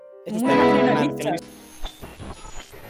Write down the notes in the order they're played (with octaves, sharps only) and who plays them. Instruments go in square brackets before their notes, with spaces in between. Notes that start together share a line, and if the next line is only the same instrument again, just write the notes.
[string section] C#3 G#3 B3 E4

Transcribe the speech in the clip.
muy nacionalista.